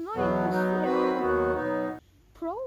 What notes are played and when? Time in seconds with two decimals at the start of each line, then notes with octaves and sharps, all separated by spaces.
0.14 E2 B2 F#3 B3
0.49 F#3 B3 D#4
0.84 D#3 F#3 C4 F#4 B4
1.19 D#2 D#3 F#3 B3 F#4
1.54 B2 F#3 B3 D#4